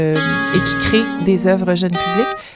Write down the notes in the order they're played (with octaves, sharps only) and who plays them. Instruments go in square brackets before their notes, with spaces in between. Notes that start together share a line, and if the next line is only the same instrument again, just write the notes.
[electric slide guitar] C#4 [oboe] G#4
[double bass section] A#1 D#3
G3 A#3
[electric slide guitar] G4 [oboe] D#5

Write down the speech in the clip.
et qui créent des œuvres jeunes publics